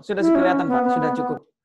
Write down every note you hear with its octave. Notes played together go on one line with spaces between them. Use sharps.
E4
C#4
B3
B3
B3
B3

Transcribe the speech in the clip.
Sudah kelihatan, Pak. Sudah cukup.